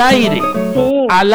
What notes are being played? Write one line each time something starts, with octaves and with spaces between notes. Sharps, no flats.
G#3 A3 B3
G3 A4 E5
D#4 C#5 D#6
F#3 A3 C#5
C#2 A4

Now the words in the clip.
aire, al